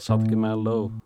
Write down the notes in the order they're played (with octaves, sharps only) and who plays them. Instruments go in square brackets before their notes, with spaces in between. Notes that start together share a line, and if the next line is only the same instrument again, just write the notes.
[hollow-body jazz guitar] A2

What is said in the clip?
zat ik in mijn low.